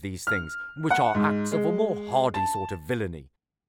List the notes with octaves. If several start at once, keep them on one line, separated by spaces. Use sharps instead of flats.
F6
F#5
G#2
G#3
A5